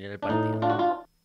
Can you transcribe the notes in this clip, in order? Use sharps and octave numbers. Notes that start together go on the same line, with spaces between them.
D4
A2 D#4
D4 F4
F#4
F4